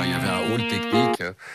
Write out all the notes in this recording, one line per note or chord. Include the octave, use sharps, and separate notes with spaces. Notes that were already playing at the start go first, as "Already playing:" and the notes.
Already playing: C3
A#3
A#3
F4 G#4